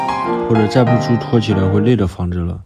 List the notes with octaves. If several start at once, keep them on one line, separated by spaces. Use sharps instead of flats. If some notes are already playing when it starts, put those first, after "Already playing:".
Already playing: C3 G3 C4 G5 A#5
G#5 C6
F3 A#3 D4
F5 G#5
D3 G3 C4 D#5 G5
D#3 A#3 D4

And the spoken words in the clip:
或者再不租拖起来会累的房子了。